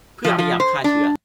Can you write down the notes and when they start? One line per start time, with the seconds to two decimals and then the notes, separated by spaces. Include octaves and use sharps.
0.25 F3
0.38 F3
0.60 C5
0.84 D4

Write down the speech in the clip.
เพื่อพยายามฆ่าเชื้อ